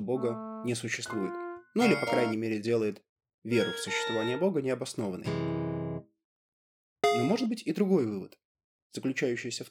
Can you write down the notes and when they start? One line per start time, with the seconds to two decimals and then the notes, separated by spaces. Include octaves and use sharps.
0.08 A3
1.06 F4 C6 F#6
1.80 C#3 A#3 C#4 D4 F#5 F6 C7 C#7
2.07 A3 D#4 A#4 D5 F5
3.51 A#4 G#6
3.87 A#4 A5 A#6
5.25 F#2 C3 E3 G#3
7.04 G#4 F5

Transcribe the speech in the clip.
Бога не существует. Ну или, по крайней мере, делает веру в существование Бога необоснованной. Но может быть и другой вывод, заключающийся в